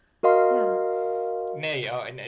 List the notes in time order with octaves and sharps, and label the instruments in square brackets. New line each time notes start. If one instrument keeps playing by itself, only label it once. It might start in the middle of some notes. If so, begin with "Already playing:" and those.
[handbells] F#4 A#4 D#5 F5 C6